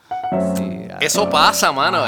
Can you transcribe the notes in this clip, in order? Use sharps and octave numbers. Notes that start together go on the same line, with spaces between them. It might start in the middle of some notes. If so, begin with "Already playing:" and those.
F#5
F#5
F#2 F#3 A3 C4 E5
F#2 F#3 A3 C4 D5